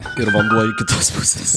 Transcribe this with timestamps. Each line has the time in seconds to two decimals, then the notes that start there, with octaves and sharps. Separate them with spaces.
0.06 F#6
0.17 D7
0.28 G6
0.39 F6
0.50 D#6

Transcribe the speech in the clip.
Ir vanduo į kitas pusės.